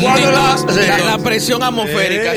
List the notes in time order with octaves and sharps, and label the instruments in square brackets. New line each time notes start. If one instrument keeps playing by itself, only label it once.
[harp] D2 E3 F4 C6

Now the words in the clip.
Cuando la, sí. La, la presión atmosférica.